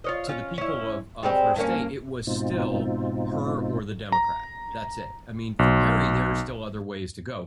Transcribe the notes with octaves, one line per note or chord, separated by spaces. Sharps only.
F4 C#5 D#5
C#4 F4
C#4 E4
G3 G#3 C4
G2 A#3 C#4
G#2 B2 C4 D#4 F4
A#5
B1